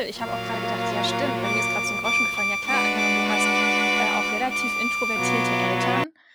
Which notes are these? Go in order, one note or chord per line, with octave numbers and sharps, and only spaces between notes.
A#2 F#3 A#3 F4 F5
D6
D6
D6
G#3 D4 F#4 B4 D6
D6
D6
D6
B2 F#3 B3 F4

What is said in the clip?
Ich habe auch gerade gedacht, ja, stimmt. Bei mir ist gerade so ein Groschen gefallen. Ja, klar, angenommen, du hast äh, auch relativ introvertierte Eltern